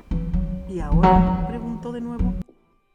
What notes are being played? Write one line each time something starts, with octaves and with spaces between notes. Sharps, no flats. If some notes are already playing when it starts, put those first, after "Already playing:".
E3
F#3
E3
E3
F#3
F#3
E3
F#3